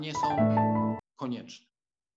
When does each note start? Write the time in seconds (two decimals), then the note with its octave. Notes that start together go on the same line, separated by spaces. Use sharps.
0.15 B5
0.23 A5
0.30 G5
0.37 A2 E3 A3 D4 E5
0.57 A5
0.75 B5